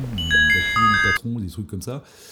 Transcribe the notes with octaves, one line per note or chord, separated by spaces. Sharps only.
F#7
G#6
C7
D#6
G6